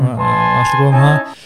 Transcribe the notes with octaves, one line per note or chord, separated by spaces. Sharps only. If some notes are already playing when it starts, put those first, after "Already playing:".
B4 G#5 A5 C6
C#4 D#4 E4 G#5 A5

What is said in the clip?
og, og allir góð um það